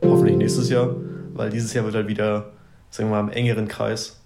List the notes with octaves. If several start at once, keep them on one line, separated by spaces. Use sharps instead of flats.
C#3 F3 G3 F4 A4 C5